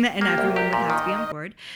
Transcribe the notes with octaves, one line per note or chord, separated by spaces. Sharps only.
A#3 G4
C2
G4 A#4
A#2
D#3 D#5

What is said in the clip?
And everyone would have to be on board.